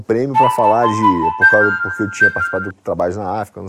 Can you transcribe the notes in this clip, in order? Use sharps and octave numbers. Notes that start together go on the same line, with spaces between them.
A5
B5
A5
C6
B5
A5
G6
F6
G6
F6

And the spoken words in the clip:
prêmio para falar de por causa porque eu tinha participado do trabalho na África, não